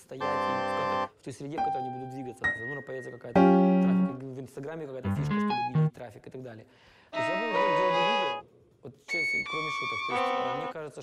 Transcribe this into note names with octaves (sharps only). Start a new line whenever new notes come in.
G2 C4 A5 C6 D6 G6
G5
A#6
F#3 C#4 F4 G4
G2
D2
G#3
G#5
D#3
D#4 E5
B4 C#5
G#4
C#7
C#6 D6
B3 C4